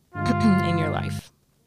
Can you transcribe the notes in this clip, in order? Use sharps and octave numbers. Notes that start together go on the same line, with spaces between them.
G2 D3 G#3 F4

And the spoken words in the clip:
in your life?